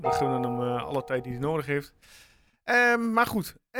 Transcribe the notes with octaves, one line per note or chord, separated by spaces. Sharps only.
A#4 E5 F#5 G5 A#5 D#6